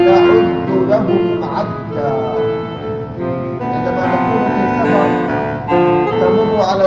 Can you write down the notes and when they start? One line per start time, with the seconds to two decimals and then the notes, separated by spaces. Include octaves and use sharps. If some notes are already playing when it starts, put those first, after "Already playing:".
Already playing: F3 F4
0.24 F2
0.66 C3 E3
1.07 A2 F3 F4
1.49 E3 G#3 G#4
1.91 A2 A3 A4
2.33 E3
2.75 D2
3.17 C3 F3
3.58 D2 B3 B4
4.01 C3 F3
4.43 D2
4.84 D3 F3
5.26 D2
5.68 D3 F3
6.06 G#4
6.10 E2 A3 A4